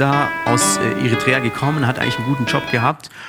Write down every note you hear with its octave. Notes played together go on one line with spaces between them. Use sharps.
E4
D4
G3
G#4
A3
B4
E4
G#5